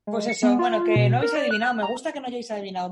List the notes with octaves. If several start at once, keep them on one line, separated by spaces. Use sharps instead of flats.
G#3
C#7
B3
F4
B2
A#4
D5
F#6
A#5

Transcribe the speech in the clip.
Pues eso, bueno, que no habéis adivinado. Me gusta que no hayáis adivinado.